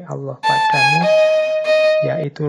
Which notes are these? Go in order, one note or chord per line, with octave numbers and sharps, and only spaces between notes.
A5
G#5
D#5
D#5